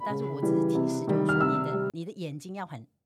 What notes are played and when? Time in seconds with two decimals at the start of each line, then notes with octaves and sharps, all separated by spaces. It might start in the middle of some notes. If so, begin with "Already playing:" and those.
Already playing: B5
0.09 C#3
0.42 E3 G3
0.75 C3
1.07 D#3 G3
1.29 F6
1.40 C3 E6
1.73 G3